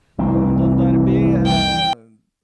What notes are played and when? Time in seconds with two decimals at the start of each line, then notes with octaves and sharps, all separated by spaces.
0.18 F1 C2 E3 C4
1.45 G5